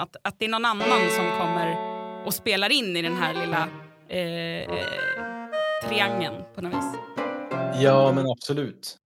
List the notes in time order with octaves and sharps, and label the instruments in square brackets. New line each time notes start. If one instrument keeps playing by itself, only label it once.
[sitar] F#3 A3
[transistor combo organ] B3
C5
G4
D#3
[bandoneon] F2
F#6
C5
A#3
D#5
A#2
[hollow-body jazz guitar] B1 C#4 A5 C6
A#4
C4 D4 B4 D5 F5 G#5
C3 F3 G3 C#4 G4 C5
G3 G#3 D#4
F3 F#3